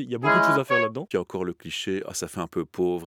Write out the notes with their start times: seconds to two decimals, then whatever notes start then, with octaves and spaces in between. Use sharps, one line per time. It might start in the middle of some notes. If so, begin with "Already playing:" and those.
0.24 G#3 C#4 E4 G#4
0.70 C#5